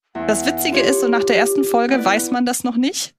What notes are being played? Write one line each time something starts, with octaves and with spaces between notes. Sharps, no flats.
E2 F#5
F4 G4 C#5
B3 E4 B4 D5